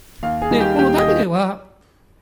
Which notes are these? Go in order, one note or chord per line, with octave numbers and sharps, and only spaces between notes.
D#2 F5
G#4
D#3 G3
G4
D#2 G4
D#5
D#3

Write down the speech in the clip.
で、このダビデは、